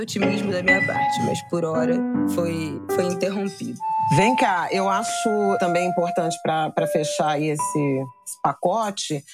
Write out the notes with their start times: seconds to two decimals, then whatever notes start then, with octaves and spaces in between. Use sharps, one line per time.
0.22 A1 C#4 F5
0.68 C#4 B6
0.96 G#5
1.74 B3
2.14 G2
2.89 G4
3.81 A5
4.73 F5
6.78 D5
7.59 B5